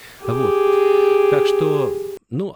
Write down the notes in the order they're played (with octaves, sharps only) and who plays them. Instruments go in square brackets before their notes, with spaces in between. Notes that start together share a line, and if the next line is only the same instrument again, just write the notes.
[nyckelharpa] G4 G#4